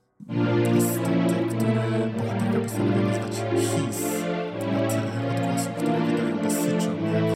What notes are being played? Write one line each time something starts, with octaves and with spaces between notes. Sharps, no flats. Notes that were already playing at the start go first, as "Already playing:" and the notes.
A#2 F3 A#3 D4 F4
A#2 F3 C#4 E4
A#2 A3 E4
A2 G3 A#3
A2 G3 D4 F4
A2 G3 C#4 F4
F3 A3 D4 F4
A2 G3 C#4 E4
A#2 F3 C#4 F4
E3 A#3 D4 F4
F3 A3 D4
A2 E3 A3 E4